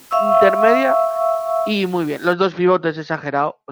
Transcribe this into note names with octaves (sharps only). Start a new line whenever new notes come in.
E5 F5 C#6 E6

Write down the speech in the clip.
intermedia y muy bien, los dos pivotes exagerados.